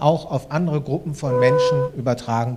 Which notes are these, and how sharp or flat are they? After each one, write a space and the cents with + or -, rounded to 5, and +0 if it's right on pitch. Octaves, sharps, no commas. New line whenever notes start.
B4 +20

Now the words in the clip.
auch auf andere Gruppen von Menschen übertragen,